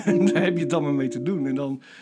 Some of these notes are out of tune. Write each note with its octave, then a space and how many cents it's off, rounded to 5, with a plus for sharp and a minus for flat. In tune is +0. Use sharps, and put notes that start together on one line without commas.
D4 +0 F4 +0 D5 +0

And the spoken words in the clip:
Daar heb je het dan maar mee te doen. En dan,